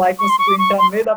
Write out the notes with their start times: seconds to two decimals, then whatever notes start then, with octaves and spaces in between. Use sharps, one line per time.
0.19 C#6
0.29 C6
0.39 C#6
0.48 D6
0.59 C#6
0.78 C6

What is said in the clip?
lá e conseguiu entrar no meio da